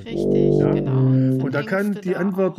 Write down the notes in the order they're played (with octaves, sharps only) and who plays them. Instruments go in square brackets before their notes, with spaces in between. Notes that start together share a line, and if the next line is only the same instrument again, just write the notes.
[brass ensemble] G1
C3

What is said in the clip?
Richtig, ja? genau. Und da kann die Antwort auch.